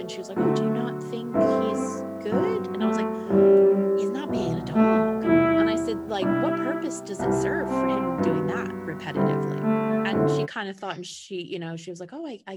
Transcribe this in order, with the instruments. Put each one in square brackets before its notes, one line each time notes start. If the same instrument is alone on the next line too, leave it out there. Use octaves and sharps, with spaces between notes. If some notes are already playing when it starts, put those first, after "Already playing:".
Already playing: [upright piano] B2 A3
[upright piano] D3 F#3 C4 F#4 [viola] A3
[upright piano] G2 E3 A3 E4 [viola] C4
[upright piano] G2 F#3 C4 F#4
[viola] A3
[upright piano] F#2 E3 B3 [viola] G3
[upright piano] C2 B2 F#3 B3 E4
[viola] A3
[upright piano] E2 C3 G3 [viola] E4
[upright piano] C3 G3 D4 [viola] E4
[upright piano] C2 C3 E3 G3
[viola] C4
[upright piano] G2 F#3 B3
D3 G3 C4 E4
[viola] A3
[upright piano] F#2 D3 A3 C4 E4